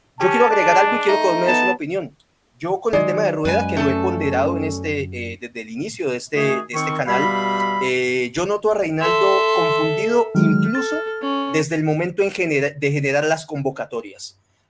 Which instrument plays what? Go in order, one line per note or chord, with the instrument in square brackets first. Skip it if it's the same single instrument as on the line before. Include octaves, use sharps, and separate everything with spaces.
[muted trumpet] C#4 [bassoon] G4 [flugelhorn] A5
[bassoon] G#3 [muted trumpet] D4
[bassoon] A3 [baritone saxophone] D#4
[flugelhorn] B3 [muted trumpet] A5
[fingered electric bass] D#3 F#3 [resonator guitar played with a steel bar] G#3 [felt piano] D5
[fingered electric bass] F#2 [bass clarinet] G#3 [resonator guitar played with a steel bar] B4 G#5
[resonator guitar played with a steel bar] A3 A4 A5 [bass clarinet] C#4
[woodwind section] D#3 A3 F#4 G#4
D#3 C4 C#6
B2 G3 G4 E5 F5 B5
[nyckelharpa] A4 E5 [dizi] C6
[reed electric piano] D#3 F#3 G#3 [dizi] F6
[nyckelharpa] A4 [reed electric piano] A6
[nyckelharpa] C#4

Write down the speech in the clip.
yo quiero agregar algo y quiero que vos me des una opinión. Yo con el tema de rueda, que lo he ponderado en este, eh, desde el inicio de este, de este canal, eh, yo noto a Reinaldo confundido incluso desde el momento en de generar las convocatorias.